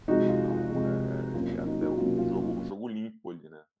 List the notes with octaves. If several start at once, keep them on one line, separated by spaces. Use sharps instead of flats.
C3 F3 G#3 D#4 F#4
F4
F4
C3 F3 G#3
C3 F#3 A#3 C#4 F4
F4
D#4 F#4
D#4 F#4
C3 F#3 A#3 C#4 F4
F4
F4